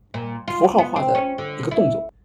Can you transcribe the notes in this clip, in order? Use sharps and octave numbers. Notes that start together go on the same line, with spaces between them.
A#2
F4
B3
C4
C#4
D3
E4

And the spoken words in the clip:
符号化的一个动作。